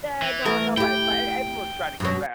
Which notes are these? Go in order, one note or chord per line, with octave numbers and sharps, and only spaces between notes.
E3
E3 A3 A#4
E4 G4 G5
F#2 B2 F#3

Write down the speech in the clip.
Yeah, no, no, but, but everyone's trying to get better.